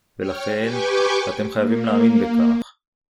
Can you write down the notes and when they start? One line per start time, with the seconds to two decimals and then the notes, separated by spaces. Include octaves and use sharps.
0.19 C#5 G5 F6
0.58 G4 B4 G5 G#5 C#6 D6
1.54 A#3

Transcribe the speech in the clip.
ולכן אתם חייבים להאמין בכך.